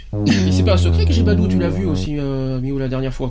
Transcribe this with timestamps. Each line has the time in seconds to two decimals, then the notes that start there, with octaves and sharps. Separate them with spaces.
0.13 G#2
0.26 G2
0.39 F#2
0.65 F2
0.91 E2
1.17 F2
1.43 F#2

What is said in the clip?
Et c'est pas un secret que j'ai Badou. Tu l'as vu aussi, euh, Miou, la dernière fois.